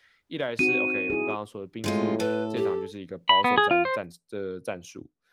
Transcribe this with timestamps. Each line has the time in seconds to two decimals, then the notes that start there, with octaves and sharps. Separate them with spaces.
0.59 C4 D#4 F#4 D#7
1.10 E4 G#4
1.84 A2 C3 G#3 F4
2.20 A4 B4
2.57 G4
3.29 B5
3.44 B3
3.58 G#4
3.71 F4
3.85 C5